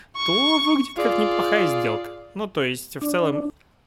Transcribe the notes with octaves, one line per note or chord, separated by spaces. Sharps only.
C#6
F4 G#4 D5
D4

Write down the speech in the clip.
то выглядит как неплохая сделка. Ну, то есть, в целом,